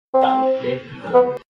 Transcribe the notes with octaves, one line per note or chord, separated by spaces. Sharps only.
C4
B3